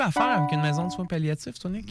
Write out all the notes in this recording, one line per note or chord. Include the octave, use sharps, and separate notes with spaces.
D4 F#5 B5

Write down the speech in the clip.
affaire avec une maison de soins palliatifs,